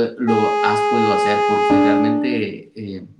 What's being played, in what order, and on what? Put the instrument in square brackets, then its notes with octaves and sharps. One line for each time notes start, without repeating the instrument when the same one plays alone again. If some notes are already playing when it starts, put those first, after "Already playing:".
[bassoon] G#4
[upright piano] D4